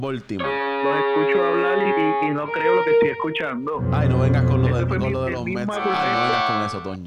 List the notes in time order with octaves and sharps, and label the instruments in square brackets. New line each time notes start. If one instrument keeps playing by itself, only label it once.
[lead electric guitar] G#4 C#5
[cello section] A#4
[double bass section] B1 F2
[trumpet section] A3 E4 C#5 F#5 G5 D6